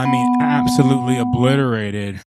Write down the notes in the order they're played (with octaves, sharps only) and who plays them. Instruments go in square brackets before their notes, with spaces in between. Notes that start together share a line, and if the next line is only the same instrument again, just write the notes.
[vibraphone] B3 F#5